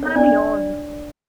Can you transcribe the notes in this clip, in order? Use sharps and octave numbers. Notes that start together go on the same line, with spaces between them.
C#5
D4 D5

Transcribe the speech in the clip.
maravilhosos.